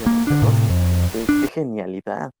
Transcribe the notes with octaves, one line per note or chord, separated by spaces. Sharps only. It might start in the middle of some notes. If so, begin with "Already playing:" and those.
A#3
D3 D4
A2 C3
F2
D4